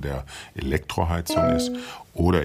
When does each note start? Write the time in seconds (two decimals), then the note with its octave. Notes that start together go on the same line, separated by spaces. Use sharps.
1.29 D#4
1.36 E5
1.43 B3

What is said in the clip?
der Elektroheizung ist oder